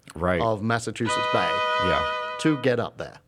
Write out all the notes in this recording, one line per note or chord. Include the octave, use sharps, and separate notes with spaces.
B4 D#5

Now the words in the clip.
Right. of Massachusetts Bay Yeah. to get up there.